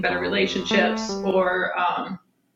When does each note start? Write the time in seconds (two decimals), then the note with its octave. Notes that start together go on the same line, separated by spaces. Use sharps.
0.10 F2
0.71 A3
1.09 G3